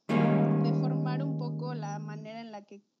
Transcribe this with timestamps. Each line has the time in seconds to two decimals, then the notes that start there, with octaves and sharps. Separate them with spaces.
0.09 D#3 G3 G#3 A#3 C#4